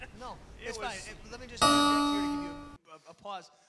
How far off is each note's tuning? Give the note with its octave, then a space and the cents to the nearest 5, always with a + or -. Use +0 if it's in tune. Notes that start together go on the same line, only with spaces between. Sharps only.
D4 -25 D#5 +15